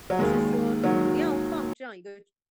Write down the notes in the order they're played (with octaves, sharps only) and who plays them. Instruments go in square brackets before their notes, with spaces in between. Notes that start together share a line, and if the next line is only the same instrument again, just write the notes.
[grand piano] F#3
D#2 D#3 G#3
D#3 F#3